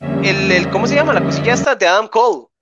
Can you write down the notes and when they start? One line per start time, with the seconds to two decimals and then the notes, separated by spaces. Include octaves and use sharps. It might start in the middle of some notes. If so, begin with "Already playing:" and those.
Already playing: F2 D3 G3 A#3 C#4 E5
0.47 D#5
1.23 D5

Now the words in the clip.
el, el- ¿cómo se llama? La cosilla esta de Adam Cole.